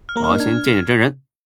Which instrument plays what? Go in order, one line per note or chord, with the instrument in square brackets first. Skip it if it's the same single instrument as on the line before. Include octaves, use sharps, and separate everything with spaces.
[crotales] F6
[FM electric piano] A#3 A#4
[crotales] F6
[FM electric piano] D#4
[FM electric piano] D4 [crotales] G#6